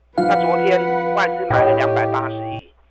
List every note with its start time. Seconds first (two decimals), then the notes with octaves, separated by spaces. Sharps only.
0.18 F3 B4 F5 F#5
1.50 A2 G4 C#5 D#5 G5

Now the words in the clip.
那昨天外资买了两百八十亿。